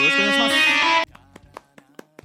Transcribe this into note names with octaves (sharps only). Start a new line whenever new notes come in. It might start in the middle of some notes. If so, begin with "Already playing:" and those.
Already playing: C#4
D#4
D4
E4